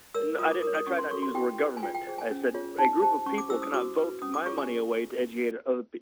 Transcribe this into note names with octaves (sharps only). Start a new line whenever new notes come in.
A#4 C#5 E6
F4 D#6
D6
A#4 C#5 D#6
D#6
C#4 C#6
C6
F#4 A4 C#5 C#6
C6
E4 G5
G#4 B4
G#5
F4 G5
G5
G#4 C5
G#5
C#4
F4 G#4 C#5
D#4 A5
G4 C5 A5
C#4 C#6
D6
E4 G4 C5 E6
D#6
F#4 D6
B4
C#4 D#6
D6
F4 G#4 C#5 C#6
G#5